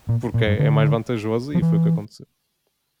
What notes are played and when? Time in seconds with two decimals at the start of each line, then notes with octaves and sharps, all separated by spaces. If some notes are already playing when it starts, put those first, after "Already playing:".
0.09 A#2
0.34 A#2
0.47 G2
0.59 D3
1.55 F3
1.62 E3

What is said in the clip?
porque é, é mais vantajoso e foi o que aconteceu.